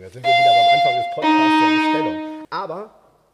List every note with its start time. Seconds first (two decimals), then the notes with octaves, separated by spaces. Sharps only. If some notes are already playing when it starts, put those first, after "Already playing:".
0.24 F5
1.22 D#4